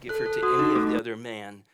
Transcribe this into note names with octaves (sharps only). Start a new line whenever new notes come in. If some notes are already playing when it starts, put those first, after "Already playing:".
A4 F#6
A4
F#4 D#6
D#4
A3 D6